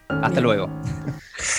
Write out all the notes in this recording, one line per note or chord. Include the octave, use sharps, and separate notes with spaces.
G#1 A3 C#4 F6